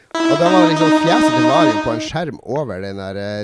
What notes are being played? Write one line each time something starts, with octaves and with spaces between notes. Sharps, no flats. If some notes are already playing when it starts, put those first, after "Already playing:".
E4
D#4
D#4
D#4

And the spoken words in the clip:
Og da var det liksom fjeset til Vario på en skjerm over den der eh,